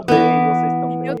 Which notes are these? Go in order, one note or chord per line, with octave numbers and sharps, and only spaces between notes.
E3 B3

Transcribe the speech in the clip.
bem, vocês estão bem. eu